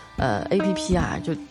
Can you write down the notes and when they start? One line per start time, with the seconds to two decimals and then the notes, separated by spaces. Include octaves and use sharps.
0.18 D4
0.59 D#4
0.92 D#4
0.99 D4